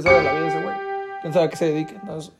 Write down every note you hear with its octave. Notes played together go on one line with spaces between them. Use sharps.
G4 D6 C#7